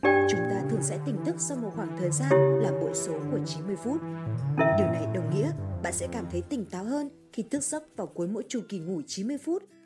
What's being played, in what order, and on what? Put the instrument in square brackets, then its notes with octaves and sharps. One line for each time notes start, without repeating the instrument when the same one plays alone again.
[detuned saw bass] G2 [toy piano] D4 G4 D5 G5
[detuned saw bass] A#2
C#3
D3
E3
E3
D3
[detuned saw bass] C#3 [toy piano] E4 G4 C#5
[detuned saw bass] C#3
E3
D3
E3
E3
A2
A#2
C#3
D3
[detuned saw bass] E3 [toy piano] C#4 E4 A#4 E5
[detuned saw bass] G2
A#2
A2
A#2
D3
G2
F2
F2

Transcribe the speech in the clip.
chúng ta thường sẽ tỉnh thức sau một khoảng thời gian là bội số của 90 phút. Điều này đồng nghĩa bạn sẽ cảm thấy tỉnh táo hơn khi thức giấc vào cuối mỗi chu kỳ ngủ 90 phút,